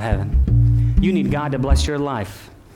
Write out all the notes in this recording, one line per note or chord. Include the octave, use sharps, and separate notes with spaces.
C#3
C2
A#1
G3
C#3
D2 C#4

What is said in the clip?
heaven. You need God to bless your life.